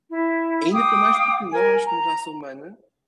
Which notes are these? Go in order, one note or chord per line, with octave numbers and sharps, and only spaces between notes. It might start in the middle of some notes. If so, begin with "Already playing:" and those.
E4
F5 G5 D6 D#6
A#4 G#5
A#5